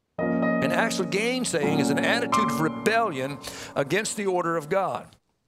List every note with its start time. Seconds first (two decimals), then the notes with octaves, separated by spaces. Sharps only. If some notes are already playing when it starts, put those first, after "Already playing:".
0.18 F3 A#3 C#4 F4 D#5
0.42 D#5
1.61 A#2 F#3 A3 C#4 F4
2.32 C6 D6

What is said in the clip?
And actually, gainsaying is an attitude of rebellion against the order of God.